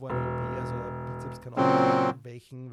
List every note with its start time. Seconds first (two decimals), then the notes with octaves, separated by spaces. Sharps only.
0.10 E1
1.57 A#2 C#3 F#3 C4